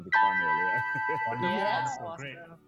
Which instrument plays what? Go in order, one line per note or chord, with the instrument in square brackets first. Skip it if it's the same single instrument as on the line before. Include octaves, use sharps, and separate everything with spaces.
[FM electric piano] A5 B5 G6 B6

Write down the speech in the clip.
the panel. Yeah. Wonderful. Yeah. So awesome. great.